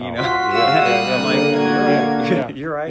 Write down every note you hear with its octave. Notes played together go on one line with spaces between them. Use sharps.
F4 F#4 C6 B6
C#3 G#3 F#4 F5 E6
G3 D#6 F#6
D3 A#3
F#4 G#6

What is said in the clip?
You oh, know. Wow. Yeah, yeah, yeah. I'm like, yeah, you're right. Yeah, you're right.